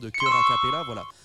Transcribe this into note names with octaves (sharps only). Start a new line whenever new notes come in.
C#7
C6
E6
C#6